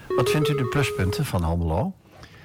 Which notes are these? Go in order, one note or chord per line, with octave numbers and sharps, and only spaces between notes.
F#4
G#4
A4
G#4
F#4
G#4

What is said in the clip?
Wat vindt u de pluspunten van Almelo?